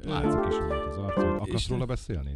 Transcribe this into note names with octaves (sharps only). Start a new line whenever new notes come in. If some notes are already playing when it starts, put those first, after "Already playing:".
A3 D4 F4 A4
G4
A4
D5
D5
G3 D4 F4 C5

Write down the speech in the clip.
Látszik, kisimult az arcod. Akarsz róla beszélni?